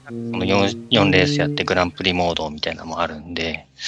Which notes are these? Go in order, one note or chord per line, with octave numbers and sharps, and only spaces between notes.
A#2
D3